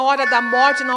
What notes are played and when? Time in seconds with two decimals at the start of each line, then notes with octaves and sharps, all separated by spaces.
0.17 C#6
0.20 C#7
0.23 A6
0.27 F#6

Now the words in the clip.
hora da morte, na